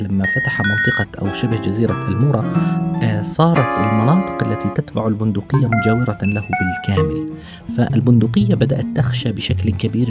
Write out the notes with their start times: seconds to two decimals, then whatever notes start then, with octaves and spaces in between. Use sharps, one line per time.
0.24 A#6
0.64 F#6
0.78 A#6
1.24 C#4 E4 G4 E5 G#5
1.51 C4
1.87 C3 A#3 D6 E6 G#6
2.41 F3 C#4 D#4
2.54 E3 F#3 E6
2.94 A5
3.56 C#4 F4 G#4 D5
5.54 C3
5.72 F5
6.24 E7
6.53 F#5
6.97 D#3
7.69 A#3
7.89 C#3
8.18 A#2
8.40 A#2
8.60 C#3
8.82 A#3
8.99 B2
9.21 D4
9.49 F#2